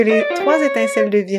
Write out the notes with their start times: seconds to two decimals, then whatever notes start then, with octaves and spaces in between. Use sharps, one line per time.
0.11 D#5
0.21 D5
0.30 F4
0.40 G4
0.50 C#5